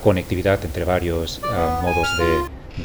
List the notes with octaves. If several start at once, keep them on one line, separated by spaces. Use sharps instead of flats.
D5
B3
G#5
F6
F4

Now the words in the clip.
conectividad entre varios modos de,